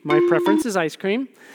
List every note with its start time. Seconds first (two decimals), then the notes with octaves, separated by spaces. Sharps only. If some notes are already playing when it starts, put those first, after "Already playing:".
0.10 F4
0.46 D#4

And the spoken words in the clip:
My preference is ice cream.